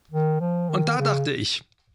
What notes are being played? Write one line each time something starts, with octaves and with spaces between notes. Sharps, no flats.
D#3
F3
D#3
C#3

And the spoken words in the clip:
und da dachte ich,